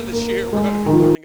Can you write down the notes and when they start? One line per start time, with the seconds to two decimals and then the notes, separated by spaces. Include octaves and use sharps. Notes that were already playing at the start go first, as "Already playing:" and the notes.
Already playing: A#3
0.13 A#3
0.53 G#3
0.86 D#3
0.93 F3